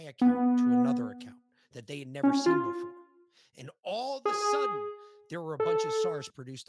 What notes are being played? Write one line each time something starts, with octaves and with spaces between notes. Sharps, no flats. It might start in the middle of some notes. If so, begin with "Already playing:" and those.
B3
C#4
F4
G#4
A4